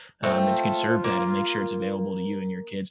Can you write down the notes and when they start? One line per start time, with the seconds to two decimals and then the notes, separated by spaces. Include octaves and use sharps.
0.23 A3 C4 F4 G5
1.04 A#3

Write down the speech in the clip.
um, and to conserve that and make sure it's available to you and your kids